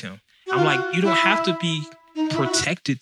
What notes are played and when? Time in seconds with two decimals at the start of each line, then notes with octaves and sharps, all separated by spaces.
0.47 F#4
0.56 F4
0.66 F#4
1.04 E4
2.15 D#4
2.34 E4
2.44 F#4